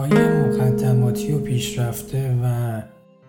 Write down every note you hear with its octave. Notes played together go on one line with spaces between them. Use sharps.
G#3 A#3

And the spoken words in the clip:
مقدماتی و پیشرفته و